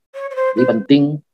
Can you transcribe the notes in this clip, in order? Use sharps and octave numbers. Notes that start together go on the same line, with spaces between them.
C#5
C#5
C5
C5